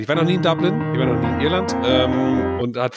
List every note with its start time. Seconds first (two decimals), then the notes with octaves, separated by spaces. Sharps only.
0.15 D#3
0.37 D#3
0.59 D#3
0.80 D#3
1.02 F2
1.24 A#3
1.46 A#3
1.68 F2
1.90 D#4
2.12 F2
2.33 G3